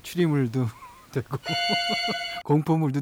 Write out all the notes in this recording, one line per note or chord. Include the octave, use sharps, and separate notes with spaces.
F5 F#6 C#7